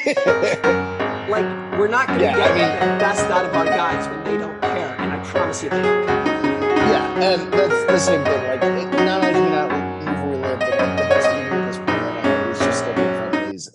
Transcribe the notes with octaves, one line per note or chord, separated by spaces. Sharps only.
C#5
G#1 A#4
F#2 A#4
G#1
F#3
G#1
F#2
A#4
G#1 C#5
D#5
F#5
F#3 F#5
D#5
C#2 D#5
C#5
C#3 D#5
D#5
F#5
C#2
G#3
G#1 F#5
F#2
G#1 C#5
F#3
G#4
C#2 F#4
D#4
C#3 D#4
G#4
F#4
D#4
C#2 F#4
F#3
G#1 G#4
A#4
F#2 C#5
C#5
G#1 D#5
F#3 C#5
C#4
F#3 D#4
D#4
F#3 F#4
F#2
F#2
G#1
D#5
C#5
F#2 D#5
D#5
G#1 C#5
D#5
F#3
A#1 D#4
G#2 C#4
A#1 C#4
F#3 C#4
D#4